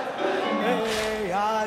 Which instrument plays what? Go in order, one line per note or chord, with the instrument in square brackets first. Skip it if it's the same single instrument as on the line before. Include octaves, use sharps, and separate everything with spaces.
[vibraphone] D4 E4 F#4 G4 C#5 D5
G#3 A3 D4 C#5 C6 C#6
F#3 C#4